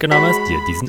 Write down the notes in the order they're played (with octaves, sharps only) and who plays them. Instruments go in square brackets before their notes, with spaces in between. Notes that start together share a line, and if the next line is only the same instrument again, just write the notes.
[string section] G#3 [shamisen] F#4 C#5 [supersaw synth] B5 [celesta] B6